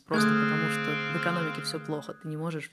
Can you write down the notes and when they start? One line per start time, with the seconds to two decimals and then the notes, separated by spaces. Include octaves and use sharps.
0.14 D3 A3 C4 G#4 F5 D#6 F#6 G#6